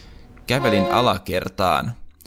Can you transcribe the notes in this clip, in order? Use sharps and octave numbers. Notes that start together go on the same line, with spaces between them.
F4 C#5 G#5